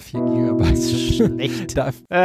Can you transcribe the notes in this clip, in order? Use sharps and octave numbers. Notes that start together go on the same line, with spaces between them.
B2 E4